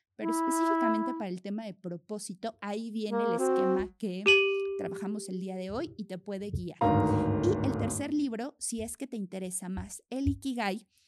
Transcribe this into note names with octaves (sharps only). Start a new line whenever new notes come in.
E4
A#3
C4 F#4
G4 D#7 F#7
D1 G1 G#2 D#3 F5 A#5